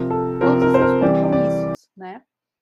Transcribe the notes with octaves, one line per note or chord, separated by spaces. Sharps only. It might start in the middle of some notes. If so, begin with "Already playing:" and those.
Already playing: C3 F3 C4 A#4
A4
C3 F3 C4 A#4
A#4
C5
A#4
C3 E3 G3 C4 D5
D5